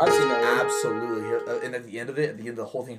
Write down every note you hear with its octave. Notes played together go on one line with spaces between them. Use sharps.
G#4 A#4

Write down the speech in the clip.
I've seen that one. Absolutely. He- uh, And at the end of it, at the end of the whole thing,